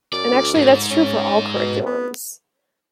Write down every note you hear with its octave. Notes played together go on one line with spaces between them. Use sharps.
F#2 D5
D2
G#2
C#4
B2
B3